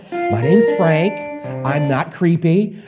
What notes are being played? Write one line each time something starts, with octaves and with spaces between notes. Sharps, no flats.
F4
A#4
D4
C3
D4